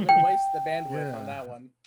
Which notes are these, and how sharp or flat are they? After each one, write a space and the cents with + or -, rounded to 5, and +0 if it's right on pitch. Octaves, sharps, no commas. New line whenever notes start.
G5 +0